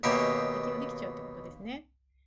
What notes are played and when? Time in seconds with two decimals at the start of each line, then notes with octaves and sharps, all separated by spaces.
0.03 D#2 B2 A#3 C#4 G4 E5